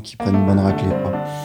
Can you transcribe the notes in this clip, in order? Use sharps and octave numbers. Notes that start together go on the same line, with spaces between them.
A#3
A3
G1 G3
D3 A3
G2 C4
D3 D4